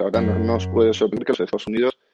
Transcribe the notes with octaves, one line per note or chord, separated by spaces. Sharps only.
F#2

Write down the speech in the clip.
Ahora no nos puede sorprender que los Estados Unidos